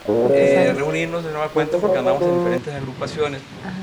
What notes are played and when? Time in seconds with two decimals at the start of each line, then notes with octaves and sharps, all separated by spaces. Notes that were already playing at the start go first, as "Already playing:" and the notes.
0.08 G#2
0.14 A#2
0.22 B2
0.29 C#3
1.56 D#3
1.72 F3
1.82 G#3
1.88 F#3
2.05 F#3
2.21 F3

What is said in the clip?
eh, reunirnos de nueva cuenta porque andamos en diferentes agrupaciones